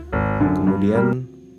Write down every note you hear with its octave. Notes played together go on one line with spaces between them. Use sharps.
G#1
F#2 D3
G2
G3 A#3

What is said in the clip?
17 kemudian